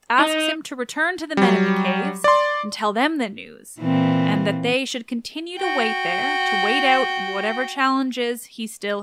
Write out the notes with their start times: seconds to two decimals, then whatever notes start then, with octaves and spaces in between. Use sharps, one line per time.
0.19 D#4
1.37 F#3 G3
2.24 D5 C6
3.80 A#2 E3 C4
5.58 F#4 G5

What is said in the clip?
asks him to return to the men at the caves and tell them the news, and that they should continue to wait there, to wait out whatever challenges he still